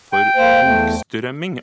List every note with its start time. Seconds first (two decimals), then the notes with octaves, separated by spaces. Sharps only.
0.13 G5
0.36 A#3 C5
0.62 E2 A3